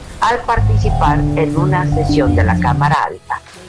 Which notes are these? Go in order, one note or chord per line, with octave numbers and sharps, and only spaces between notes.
G#1
D#1
D3
D3
D3
F#1
D4
F2
F3
D3